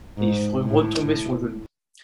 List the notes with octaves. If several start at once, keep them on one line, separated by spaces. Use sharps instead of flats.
G#2
A2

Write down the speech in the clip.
et je suis retombé sur le genou.